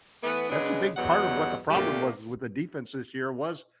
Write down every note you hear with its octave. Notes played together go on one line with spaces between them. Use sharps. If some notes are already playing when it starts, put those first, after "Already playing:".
E3 A3 B3
C#3 F#3 G#3 B3 D4
E2 G2 B2 F#3 F#5
A#2 A3 A#3 D4 G4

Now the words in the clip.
that's a big part of what the problem was with the defense this year was